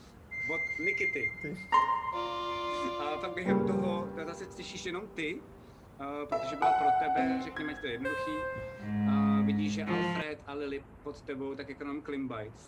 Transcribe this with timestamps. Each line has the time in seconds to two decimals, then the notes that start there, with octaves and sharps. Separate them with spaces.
0.31 C7
1.72 A#5 C6
2.14 F4 D5
3.45 G2 A#2 C#3 G3 A#3
6.32 E5
6.62 F#5
7.17 C4
7.56 G#6
8.05 C5
8.78 G#2
9.87 F3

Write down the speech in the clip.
od Nikity. A pak během toho, to zase slyšíš jenom ty, uh, protože byla pro tebe, řekněme, ať to je jednoduchý. Uh, vidíš, že Alfred a Lily pod tebou tak jako jenom klimbajt.